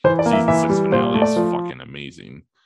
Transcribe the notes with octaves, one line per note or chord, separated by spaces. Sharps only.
E3 C5
D5
A#3
E5
E3 E5
G3
A#2 C5
A3
D5
F3